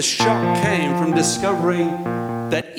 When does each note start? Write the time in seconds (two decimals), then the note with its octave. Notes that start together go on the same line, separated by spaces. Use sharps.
0.20 A#2 A5
0.43 F3
0.66 F3
0.89 F3
1.13 A#2 G5
1.36 A#2
1.59 F3
1.82 F3
2.06 A#2
2.29 A#2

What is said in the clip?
shock came from discovering that